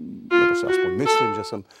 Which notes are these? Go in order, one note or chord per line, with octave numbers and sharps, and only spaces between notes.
F4
F#4
A4